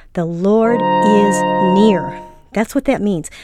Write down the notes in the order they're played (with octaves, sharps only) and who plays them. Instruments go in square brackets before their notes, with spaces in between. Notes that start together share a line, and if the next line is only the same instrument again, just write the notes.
[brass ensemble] D3 F#3 F4 C5 D#5 A#5